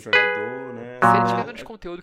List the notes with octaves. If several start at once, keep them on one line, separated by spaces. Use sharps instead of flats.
G#4 B4
A#2 F#3